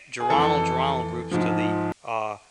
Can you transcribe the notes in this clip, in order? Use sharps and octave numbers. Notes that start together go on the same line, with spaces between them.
G#4
F2 E3 A4
G#2 F3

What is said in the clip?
geranyl geranyl groups to the uh,